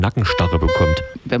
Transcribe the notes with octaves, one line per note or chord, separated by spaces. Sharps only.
B4
C5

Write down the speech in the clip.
Nackenstarre bekommt. Wenn